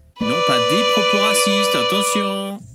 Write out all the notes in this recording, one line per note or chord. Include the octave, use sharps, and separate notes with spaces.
B4 D5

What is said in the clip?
Non, pas des propos racistes. Attention,